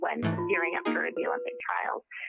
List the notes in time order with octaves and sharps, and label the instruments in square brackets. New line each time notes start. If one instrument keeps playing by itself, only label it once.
[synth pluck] G#2 E3 A3
[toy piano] E4
F4
F#4
[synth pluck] A#3 D#4 G#4
[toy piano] B4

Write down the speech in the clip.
when gearing up for the Olympic trials.